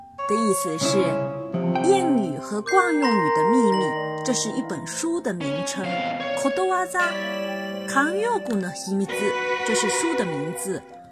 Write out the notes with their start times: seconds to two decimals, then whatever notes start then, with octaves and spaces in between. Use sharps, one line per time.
0.19 C#5
0.81 C2 C#3 C#4 E4
1.54 C3 F3
1.75 G5
2.66 A#4 D6 G6 C7
3.02 A#5 C6 A#6
3.72 D#3 A#6 F#7
4.43 E3
5.41 C#4
5.84 E2 F5
6.20 C#5
6.99 G3 E4 G4 C#5 D5 A6 E7 F#7
9.05 F#4 B4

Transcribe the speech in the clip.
的意思是谚语和惯用语的秘密。这是一本书的名称。ことわざ慣用句の秘密。这是书的名字。